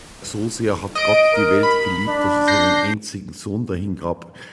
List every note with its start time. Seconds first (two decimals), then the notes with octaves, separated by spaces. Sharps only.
0.95 D#5 D7
1.34 A#4
1.63 B5
2.08 D4
2.48 G6 A#6 C7